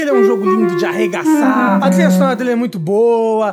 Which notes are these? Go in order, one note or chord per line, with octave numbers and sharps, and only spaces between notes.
G4
F#4
F4
D#4
D4
C4
B3
G3
F#3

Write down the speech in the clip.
ele é um jogo lindo de arregaçar, a trilha sonora dele é muito boa.